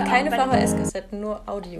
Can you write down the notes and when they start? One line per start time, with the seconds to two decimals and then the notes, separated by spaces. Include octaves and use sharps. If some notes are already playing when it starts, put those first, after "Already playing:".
Already playing: G3 C#4 G4
0.51 F2 D#3 G#3 C4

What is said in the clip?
Keine VHS-Kassetten, nur Audio.